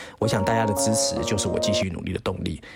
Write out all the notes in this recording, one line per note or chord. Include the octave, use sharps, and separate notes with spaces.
C#4
A#4
G#5
C#3
C5
A#2
D#5
C5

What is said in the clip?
我想大家的支持就是我继续努力的动力。